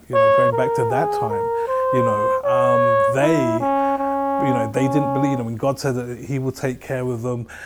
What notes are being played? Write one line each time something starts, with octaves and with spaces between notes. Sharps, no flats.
C#5
A#4
G#4
A#4
C5
C#5
E4
C#4
C#4
C#4